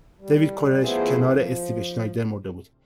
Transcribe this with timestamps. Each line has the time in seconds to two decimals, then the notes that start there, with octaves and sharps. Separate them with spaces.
0.20 G3
0.81 F3 A3 B3 E4 G#4 C5
1.32 F3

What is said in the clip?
دیوید کورش کنار استیو شنایدر مرده بود.